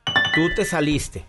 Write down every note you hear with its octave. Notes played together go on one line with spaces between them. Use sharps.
F#7
A6
F#7
B6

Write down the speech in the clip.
tú te saliste,